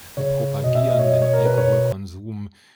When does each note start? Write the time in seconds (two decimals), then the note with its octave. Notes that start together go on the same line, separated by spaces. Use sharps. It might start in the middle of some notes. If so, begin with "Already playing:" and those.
0.17 C#3 C#5
0.64 B2 D#5
0.75 E5
0.88 D#5
0.99 C#5
1.11 D#5
1.22 C#5
1.33 A#4
1.45 B4
1.57 C#5